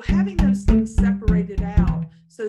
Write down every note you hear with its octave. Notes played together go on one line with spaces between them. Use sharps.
G3
G3
A3
G3
F3
F3
F3
E3